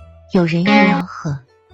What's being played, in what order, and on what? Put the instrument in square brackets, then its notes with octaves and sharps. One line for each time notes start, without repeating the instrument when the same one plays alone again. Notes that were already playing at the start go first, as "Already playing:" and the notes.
[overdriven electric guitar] G#3 [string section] C#4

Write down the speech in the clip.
有人一吆喝，